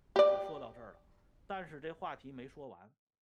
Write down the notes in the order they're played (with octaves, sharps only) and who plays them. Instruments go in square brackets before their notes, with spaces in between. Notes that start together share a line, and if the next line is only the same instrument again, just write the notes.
[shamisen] G4 D5